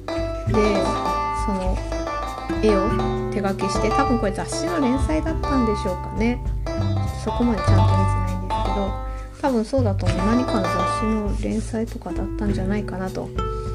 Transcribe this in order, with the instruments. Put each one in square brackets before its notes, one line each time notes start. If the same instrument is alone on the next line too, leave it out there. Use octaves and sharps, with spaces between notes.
[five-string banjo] E4
D4
E4
E4
D4
C4
D4
E4
E4
D4
C4
C4
E4
D4
C4
D4
E4
G4
E4
D4
A3
D4
E4
E4
C4
A3
C4
D4
E4
A3
D4
A3
C4
E4
D4
E4
E4
D4
D4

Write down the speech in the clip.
でその絵を手書きして多分これ雑誌の連載だったんでしょうかねちょっとそこまでちゃんと見てないんですけど多分そうだと思う何かの雑誌の連載とかだったんじゃないかなと。